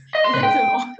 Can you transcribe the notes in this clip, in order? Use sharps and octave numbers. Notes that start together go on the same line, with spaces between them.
D#5
C6
B4
G5